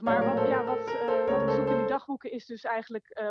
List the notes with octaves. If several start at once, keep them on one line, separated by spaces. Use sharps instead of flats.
A#1 A2 F#3 A3 C#5 F5
A#4 C#5
A4 C5
A#4
A4
A#4
A4 C5
C#2 C#3 A3 A#4 C#5
A4 C5
A4 C5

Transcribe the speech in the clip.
Maar wat, ja, wat, eh, wat ik zoek in die dagboeken is dus eigenlijk eh,